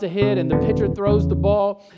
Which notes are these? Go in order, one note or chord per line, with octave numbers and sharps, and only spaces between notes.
C3
D#1 F2 D3 B3
E2 C#3